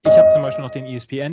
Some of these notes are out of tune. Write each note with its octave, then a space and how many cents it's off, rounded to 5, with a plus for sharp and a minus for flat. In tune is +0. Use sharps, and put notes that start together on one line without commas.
D#5 +15